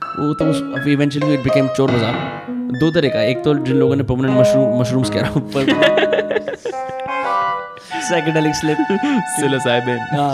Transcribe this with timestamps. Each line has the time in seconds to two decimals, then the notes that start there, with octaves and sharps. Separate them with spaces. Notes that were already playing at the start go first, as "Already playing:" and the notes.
0.02 E6
0.40 C#4
0.76 G#6
1.21 C5
1.49 D#5
1.88 C2
2.14 G1
2.47 B3
2.74 A6
3.06 D#5
3.35 F4
3.57 D#4
3.70 A#4
3.87 A2
4.28 G#3 B3
5.03 G#2
5.71 D4 F#4 B4 D#5
6.72 C4
7.08 C#4 C5
7.24 G3 B4 F5 D6
7.90 F#5 A5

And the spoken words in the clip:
वो तो उस इवेंचुअली इट बिकेम चोर बाज़ार। दो तरह का एक तो जिन लोगों ने परमानेंट मशरूम मशरूम्स कह रहा हूँ साइकेडेलिक स्लिप psilocybin